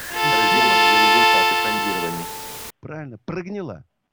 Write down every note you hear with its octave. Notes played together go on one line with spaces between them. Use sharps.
F4 A4